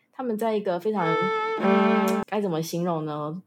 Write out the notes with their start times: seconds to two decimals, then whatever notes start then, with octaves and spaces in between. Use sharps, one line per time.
0.99 A4
1.61 G3 A3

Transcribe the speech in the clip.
他们在一个非常该怎么形容呢？